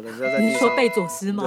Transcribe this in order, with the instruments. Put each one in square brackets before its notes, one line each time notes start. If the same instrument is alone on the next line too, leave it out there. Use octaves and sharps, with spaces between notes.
[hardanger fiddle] E5 [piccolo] C7
[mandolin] B4